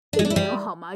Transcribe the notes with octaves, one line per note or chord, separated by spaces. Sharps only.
D4
G#3
D4
E4
G3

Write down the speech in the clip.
并没有好吗？